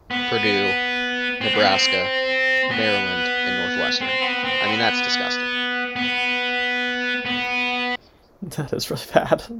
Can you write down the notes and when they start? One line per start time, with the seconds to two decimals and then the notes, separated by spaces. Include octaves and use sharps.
0.11 B3
1.41 C4
1.54 B3
1.69 C4
2.71 B3
4.01 C4
4.22 B3
4.44 C4
4.66 B3
5.96 B3
7.25 B3